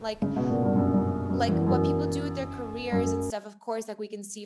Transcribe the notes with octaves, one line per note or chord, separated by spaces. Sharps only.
C#3
B2
A#2
G2
F#2
F#2
F#2
E2
E2
F#2
F#2